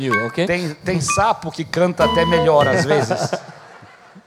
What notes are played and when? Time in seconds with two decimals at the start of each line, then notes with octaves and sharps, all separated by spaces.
0.11 C#6 G6 C#7
1.08 D6 D#7
2.00 D#2 A3 A#3 B5
2.33 B4 F5
2.61 G#2 C3 A#6 F#7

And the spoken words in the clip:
you, okay? tem, tem sapo que canta até melhor às vezes.